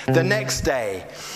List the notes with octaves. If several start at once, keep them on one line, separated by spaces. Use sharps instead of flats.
C3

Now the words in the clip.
The next day,